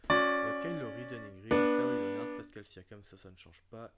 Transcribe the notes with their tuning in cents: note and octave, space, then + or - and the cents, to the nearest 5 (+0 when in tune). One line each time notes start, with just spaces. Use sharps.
C#4 +0 F#4 -30 D5 +0
B3 -25 D4 +0